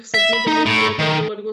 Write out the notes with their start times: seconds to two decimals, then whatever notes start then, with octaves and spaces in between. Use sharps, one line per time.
0.14 E5
0.33 B5
0.47 D#4
0.66 A2
1.00 D#3